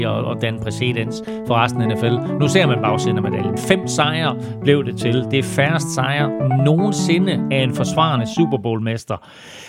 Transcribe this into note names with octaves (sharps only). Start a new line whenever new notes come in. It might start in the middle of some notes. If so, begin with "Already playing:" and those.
Already playing: E3
A2 C#4
A3
A2
E3
B2
A3
A3
B2
B2
F#4
A3
C#3 F#4
E4
F#3 D4
C#3 E4
A3 F#4
E4
C#3 F#4
F#3
B2 G4
A4
G4
A3
F#4
A3
B2
B2
A3
A2
F#3
A2
A3 E4
A2
F#3
C#3
E3
C#3
A3 E4
C#3 D5
F#5
E3 E5
D3 G5
F#3
D3
A3
D3
F#3 D5
E5
B2 F#5
A3 E5
A3 G5